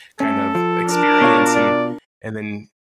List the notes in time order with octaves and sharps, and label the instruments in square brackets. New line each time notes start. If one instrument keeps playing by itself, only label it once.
[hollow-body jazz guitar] A3 C#4 [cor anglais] A4
[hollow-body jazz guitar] F3
[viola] D4 A#4
[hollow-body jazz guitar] B2 F4 [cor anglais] C#5
[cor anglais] D5